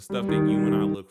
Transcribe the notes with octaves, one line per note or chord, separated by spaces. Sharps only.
G3
D#3
G3
D#3